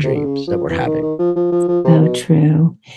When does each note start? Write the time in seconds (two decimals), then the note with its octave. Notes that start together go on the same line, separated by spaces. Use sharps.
0.03 C3
0.14 D3
0.25 C#3
0.47 F3
0.70 E3
0.86 D#3
1.02 D#3
1.19 F3
1.36 F3
1.52 F3
1.68 F3
1.85 C3
2.02 B2